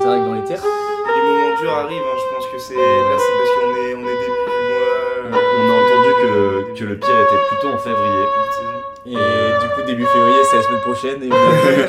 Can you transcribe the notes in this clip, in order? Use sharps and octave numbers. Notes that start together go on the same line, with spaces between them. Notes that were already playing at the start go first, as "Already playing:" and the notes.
Already playing: G4
G#4
A#4
C5
C5
B4
B4
B4
B4
C#5
C#5
D5
C#5
C5